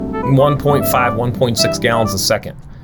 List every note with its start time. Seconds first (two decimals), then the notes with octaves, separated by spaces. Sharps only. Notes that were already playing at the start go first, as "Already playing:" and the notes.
Already playing: C2 C3 F#3 A3 D4
0.13 A4
0.23 B4
0.38 C5
0.46 D5
0.67 G2 D3 A3 C4 D5
0.81 E5
0.93 D5
1.59 E3 G3 D4 E5
1.94 E5
2.05 D5